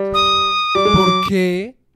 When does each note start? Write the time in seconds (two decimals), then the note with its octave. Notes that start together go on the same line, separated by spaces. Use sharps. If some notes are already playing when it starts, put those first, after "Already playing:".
Already playing: G3
0.14 D#6
0.75 G3 D6
0.85 G#3
0.96 F#3
1.06 F#3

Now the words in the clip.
O sea, ¿por qué